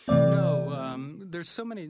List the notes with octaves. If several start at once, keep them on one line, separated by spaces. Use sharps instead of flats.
C3 E3 A3 C4 D5